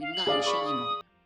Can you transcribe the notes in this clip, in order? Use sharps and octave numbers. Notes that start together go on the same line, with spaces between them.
F5
F#7
G#4 D5 F5
B5 C#6
D#6